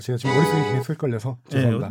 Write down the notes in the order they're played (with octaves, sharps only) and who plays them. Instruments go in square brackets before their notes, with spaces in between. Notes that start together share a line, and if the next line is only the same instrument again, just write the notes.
[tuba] G2 [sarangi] G#4 [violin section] B4 F#5 B5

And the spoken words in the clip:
제가 지금 머릿속에 계속 헷갈려서 예, 죄송합니다.